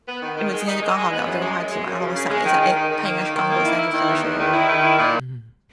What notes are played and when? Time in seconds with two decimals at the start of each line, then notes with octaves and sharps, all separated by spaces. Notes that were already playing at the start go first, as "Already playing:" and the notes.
0.08 B3
0.22 D#3
0.37 D#3
0.52 G#3
0.68 D#4
0.83 G#3
0.97 G#3
1.12 B3
1.27 F#2
1.41 G#3
1.56 F#2
1.71 G#3
1.86 F#2
2.01 C#3
2.15 C#3
2.30 G#3
2.45 D#3
2.60 D#3
2.76 D#3
2.90 D#3
3.05 A#3
3.20 D#3
3.35 D#3
3.50 A#3
3.65 E4
3.79 E4
3.94 D#3
4.09 E2
4.23 E2
4.39 D#3
4.53 E4
4.69 D#3
4.83 E4
4.98 A#2